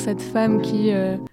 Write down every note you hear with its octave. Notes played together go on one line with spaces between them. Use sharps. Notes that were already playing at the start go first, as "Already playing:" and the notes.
Already playing: B2 G#3 C4 D#4
C3 D#3 F#3 A3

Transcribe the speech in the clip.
cette femme qui